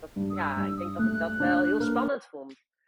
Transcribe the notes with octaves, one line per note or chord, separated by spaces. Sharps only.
G2
D#6
E6
G2 E6
D#6
A3 F#6
D4
A#3 F6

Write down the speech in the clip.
Dat, ja, ik denk dat ik dat wel heel spannend vond.